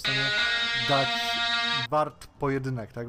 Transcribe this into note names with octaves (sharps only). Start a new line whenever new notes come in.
G#3
A#3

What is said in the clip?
stanie dać wart pojedynek, tak?